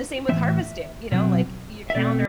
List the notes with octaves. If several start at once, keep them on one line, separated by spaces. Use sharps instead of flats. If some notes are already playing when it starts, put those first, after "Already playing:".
A2 E3 G3 C4 E5
B2 F#3 C4
E5
B2 A3 C4 D5